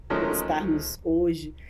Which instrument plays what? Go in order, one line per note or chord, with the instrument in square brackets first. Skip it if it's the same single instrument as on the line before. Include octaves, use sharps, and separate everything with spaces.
[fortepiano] D#3 F3 F#3 G#3 A3 C#4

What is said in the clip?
por estarmos hoje